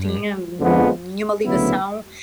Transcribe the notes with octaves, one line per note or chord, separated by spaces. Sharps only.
F2 D3 F3 G#3 B3
D2 C#3 F#3 B3 E4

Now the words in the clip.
tinha nenhuma ligação